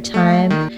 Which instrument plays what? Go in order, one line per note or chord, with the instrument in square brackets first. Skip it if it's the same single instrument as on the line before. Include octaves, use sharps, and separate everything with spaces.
[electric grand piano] A3
D#3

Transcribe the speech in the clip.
time.